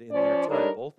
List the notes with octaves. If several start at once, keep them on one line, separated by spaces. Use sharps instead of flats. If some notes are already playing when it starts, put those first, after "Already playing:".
F3 C#4 C5 D5
G3 D4 D#4 A4 A#4 C#5